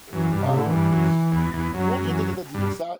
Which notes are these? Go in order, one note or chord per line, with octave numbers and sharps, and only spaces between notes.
F#2 E3
G2
C3
A2 D3
E3
G2
F#2
E2
E2
F#2 F#3
E3
G2